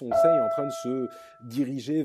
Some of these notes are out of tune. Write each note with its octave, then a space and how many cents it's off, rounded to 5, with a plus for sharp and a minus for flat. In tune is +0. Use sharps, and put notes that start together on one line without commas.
E5 +10